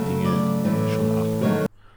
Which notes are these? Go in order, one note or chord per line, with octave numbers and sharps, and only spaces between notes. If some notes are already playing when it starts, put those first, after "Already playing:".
Already playing: C#3 F#3 A3
D5
A2 E3 A3
D#3 F#3 A3 C#5